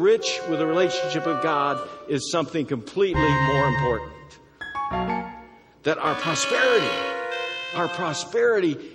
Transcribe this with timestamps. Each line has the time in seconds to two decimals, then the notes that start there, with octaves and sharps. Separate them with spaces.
0.21 F#4 C5
1.25 D5
3.14 D2 C#3 C5 A#5
4.61 G#6
4.75 G#5 C#6
4.91 B1 F#3 F5 A5
5.07 F#3 A#3 G#5 A5 C#7
6.05 B3 C#5 D5 B5
6.21 C#4
6.53 F4 A#4 B4
7.31 C5
7.72 F3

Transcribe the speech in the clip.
rich with a relationship with God is something completely more important. That our prosperity, our prosperity